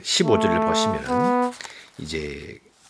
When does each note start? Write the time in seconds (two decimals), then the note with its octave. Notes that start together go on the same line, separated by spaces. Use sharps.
0.24 A3
1.08 B3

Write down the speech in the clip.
15절을 보시면은 이제